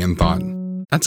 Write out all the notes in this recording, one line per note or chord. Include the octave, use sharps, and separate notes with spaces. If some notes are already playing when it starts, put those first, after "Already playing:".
F#3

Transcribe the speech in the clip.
and thought, that's